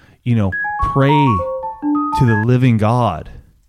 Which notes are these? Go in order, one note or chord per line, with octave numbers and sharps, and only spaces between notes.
G#6
G#5
C#6
C#6
A#5
C#6
C5
A5
D4
D#6
A5
G#6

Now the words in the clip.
you know, pray to the living God